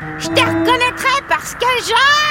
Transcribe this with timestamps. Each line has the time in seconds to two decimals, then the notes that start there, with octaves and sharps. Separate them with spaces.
0.01 D#3
0.24 E4
0.31 G#2
0.46 E4